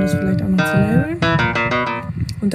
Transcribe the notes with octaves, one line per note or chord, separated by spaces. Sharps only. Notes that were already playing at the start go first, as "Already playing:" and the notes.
Already playing: D3
D#3
E3
A#2
A#2
B2
A#2